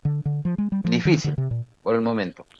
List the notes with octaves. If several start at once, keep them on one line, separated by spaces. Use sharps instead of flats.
D3
D3
F3
G#3
G3
F3
D#3
D3
C3
A#2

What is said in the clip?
Difícil, por el momento.